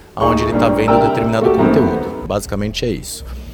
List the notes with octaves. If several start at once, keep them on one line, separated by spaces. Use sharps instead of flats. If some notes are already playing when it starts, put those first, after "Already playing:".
D#2 D#4 G#4 C#6
G2 A#2
C3 A#4 D5 G5 A#5 E6
A3 F#4 G4 A4
F#2 D#3 A3 B3 C4
B3